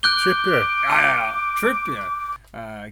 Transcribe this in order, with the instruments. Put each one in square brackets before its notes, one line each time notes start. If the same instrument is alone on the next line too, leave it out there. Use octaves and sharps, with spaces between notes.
[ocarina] D6 [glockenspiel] F#6 G6 G7